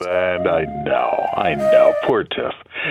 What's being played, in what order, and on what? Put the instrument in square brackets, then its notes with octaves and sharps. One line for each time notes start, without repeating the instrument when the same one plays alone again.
[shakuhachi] D#5
F5
G#5
G5
F5
D#5
D5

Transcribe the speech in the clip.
And I know, I know. Poor Tiff.